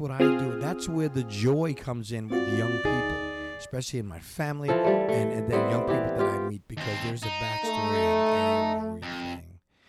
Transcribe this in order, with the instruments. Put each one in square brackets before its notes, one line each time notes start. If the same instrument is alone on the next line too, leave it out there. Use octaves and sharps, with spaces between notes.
[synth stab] C4 F4 G#4 D#6 F6
[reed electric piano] C4 F4 F#4 [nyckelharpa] D5
[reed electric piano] D2 D#4 A6 [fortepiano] G#4
[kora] E3 F3 A4
G3 A3
A3
G3 B3 C4 E4
E3 G4
F4 G4
[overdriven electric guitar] D#2 C4
D#4
[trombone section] A3
[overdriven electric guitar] F2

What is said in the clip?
what I do. That's where the joy comes in with young people, especially in my family and, and then young people that I meet because there's a backstory on everything.